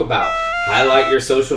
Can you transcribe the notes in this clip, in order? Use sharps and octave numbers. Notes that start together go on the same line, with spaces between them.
E5
F5
E5